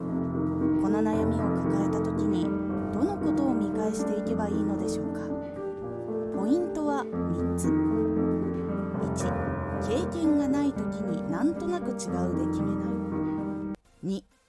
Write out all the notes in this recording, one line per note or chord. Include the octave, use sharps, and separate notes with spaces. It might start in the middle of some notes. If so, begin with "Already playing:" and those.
Already playing: F1 F2 D#3
C3
D#3
D#3
A3
F1
F2
D#3
A3
D#3
G3
G1
G2
D#3
G3
A3
D4
F2
D#3
A3
D4
D4
G4
A#2
A3
D4
G4
A3
F2
F2
D#3
A3
F2
D3
G3
F1
D#2
D3
G3
A#3
D4
D3
G3
A#3
D4
G3
A#3
F2
D#3
G3
A#3
D#3
G3